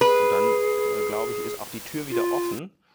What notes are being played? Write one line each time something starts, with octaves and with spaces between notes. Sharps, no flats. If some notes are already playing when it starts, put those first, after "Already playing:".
G#4 B4
F4